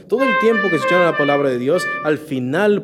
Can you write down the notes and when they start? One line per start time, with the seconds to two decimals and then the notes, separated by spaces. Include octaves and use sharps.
0.19 C5
0.51 D5
0.81 C5
1.13 D5
1.74 D5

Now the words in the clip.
todo el tiempo que escucharon la palabra de Dios, al final